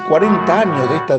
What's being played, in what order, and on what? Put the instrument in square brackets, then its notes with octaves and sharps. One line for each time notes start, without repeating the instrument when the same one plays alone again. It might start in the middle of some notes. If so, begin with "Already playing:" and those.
Already playing: [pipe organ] F#4
F#2 D#3 F#3 A3
A2 G3 F#4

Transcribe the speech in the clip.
40 años de esta